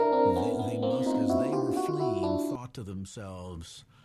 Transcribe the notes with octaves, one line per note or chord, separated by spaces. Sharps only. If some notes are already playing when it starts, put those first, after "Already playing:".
Already playing: D4 E4 A#4
C4 D4
B3 C#4
B3
A#3 C4
D#4 F4
E4 F#4
F4 G4
F#4
F4
E4 F#4
D4 E4